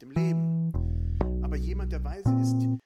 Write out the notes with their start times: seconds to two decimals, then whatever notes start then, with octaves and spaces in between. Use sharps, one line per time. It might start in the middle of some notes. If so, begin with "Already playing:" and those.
0.16 E3
0.74 E1
1.22 B1
2.26 A#2 C4